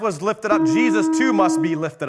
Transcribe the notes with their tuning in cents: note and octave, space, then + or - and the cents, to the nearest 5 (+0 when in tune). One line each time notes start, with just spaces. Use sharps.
D#4 +45